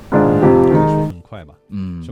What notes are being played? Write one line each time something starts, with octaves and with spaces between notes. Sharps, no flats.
G#2 D#3 G#3 D4 F4
F2 C3 F3 C4 G4
D#3 G#3 D#4